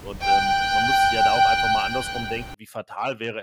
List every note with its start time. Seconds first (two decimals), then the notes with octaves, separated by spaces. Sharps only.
0.23 G5 F#6